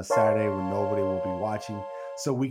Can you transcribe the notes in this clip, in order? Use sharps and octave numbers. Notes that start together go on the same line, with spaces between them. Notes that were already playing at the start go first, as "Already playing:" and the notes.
A#4 C#5 F5 A5 C6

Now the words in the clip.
a Saturday when nobody will be watching, so we